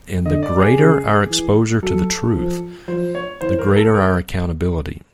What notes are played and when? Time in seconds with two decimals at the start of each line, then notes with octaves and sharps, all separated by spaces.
0.25 D3 D#5
0.43 D5
0.60 G#4
0.78 C#3
1.30 E3
1.83 F#3 A4
2.36 F3
2.88 F3 C5
3.15 C#5
3.41 E3 C5
3.59 A#4
3.76 A4
3.94 A#4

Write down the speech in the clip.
And the greater our exposure to the truth, the greater our accountability.